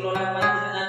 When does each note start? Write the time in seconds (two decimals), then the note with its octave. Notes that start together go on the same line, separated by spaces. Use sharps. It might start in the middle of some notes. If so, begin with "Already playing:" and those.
Already playing: B2
0.15 G3
0.41 G#3 G#4